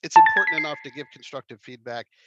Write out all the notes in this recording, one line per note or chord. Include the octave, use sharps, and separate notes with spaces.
A5
A6
G#6
B6
C7